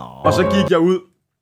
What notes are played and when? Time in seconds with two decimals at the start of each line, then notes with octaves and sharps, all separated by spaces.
0.24 F#2 C5
0.42 G#3 C#5